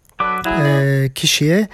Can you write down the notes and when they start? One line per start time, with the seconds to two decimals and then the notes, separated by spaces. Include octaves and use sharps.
0.20 F#3 D4 A4 B4 D6
0.45 F#3 E4 G#4
0.65 D5